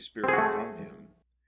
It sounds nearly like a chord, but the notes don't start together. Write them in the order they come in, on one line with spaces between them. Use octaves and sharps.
C4 G#4 F#4 A3